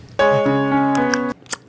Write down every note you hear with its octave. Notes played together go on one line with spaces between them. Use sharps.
G#3 C#5
C#3
C#4
B3